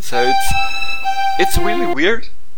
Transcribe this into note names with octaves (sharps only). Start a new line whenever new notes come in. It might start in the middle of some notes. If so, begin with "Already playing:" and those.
G5
E6
G5
F4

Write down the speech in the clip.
So it's it's really weird,